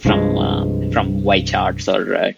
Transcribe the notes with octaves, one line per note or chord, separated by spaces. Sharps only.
C2 G2 F3 G#3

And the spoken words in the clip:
from uh, from YCharts or uh,